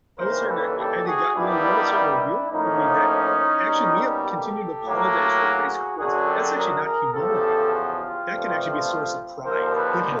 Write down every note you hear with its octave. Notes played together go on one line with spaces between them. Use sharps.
D#2 C#3 E3 G3 A#4 C5
A4 B4
G4 A4
F#4 G#4
G2 D#3 G3 B3 D4 E4
D4 E4
A2 F3 A#3 C#4 D#4
B2 G3 A#3
G4 A4
A2 F#3 A#3
F#4 G#4
F#2 D3 F#3 F#4 G#4
G4 A4
G#4 A#4
G#4 A#4
E2 C#3 F3 G4 A4
F#4 G#4
F4 G4
G2 D3 F3 A3 C4
D#2 D3 F3 A#4 C5
A4 B4